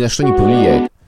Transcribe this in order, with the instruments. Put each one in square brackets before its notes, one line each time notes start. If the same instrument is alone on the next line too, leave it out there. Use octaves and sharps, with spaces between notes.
[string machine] G#3 B3 D4 [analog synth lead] F#4